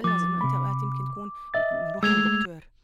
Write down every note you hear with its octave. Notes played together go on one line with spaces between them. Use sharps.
F3 D6 A6
C3 B5
D#5 E5 A6
G#3 A3 E6 G#6 F7